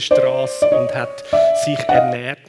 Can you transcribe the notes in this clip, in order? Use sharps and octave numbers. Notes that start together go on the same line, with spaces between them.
C5 D5
D5
C#5 D#5
D5 E5
F#5
D#5 F5